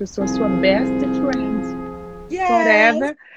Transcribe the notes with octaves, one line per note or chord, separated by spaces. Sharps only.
C2 F3 G#4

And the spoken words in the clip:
Eu sou a sua best friend. Yes, forever,